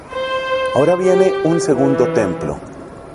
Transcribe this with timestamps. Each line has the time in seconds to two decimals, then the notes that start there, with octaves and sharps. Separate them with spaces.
0.12 C5
1.02 G4
1.70 E3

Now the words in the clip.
Ahora viene un segundo templo.